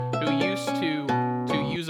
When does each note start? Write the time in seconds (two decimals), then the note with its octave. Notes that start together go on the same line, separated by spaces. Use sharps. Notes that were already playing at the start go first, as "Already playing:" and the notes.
Already playing: B2
0.13 E5
0.27 C#4
0.41 D5
0.67 C#4
1.09 B2
1.50 C#2 C#5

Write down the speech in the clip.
who used to, to use